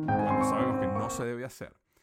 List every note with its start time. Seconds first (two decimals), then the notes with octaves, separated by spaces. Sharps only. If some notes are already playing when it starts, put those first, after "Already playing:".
Already playing: D#3
0.08 G#2 G5
0.19 G#5
0.30 C4 C6
0.41 C#6
0.52 C4
0.74 C4
0.95 A#3 C#6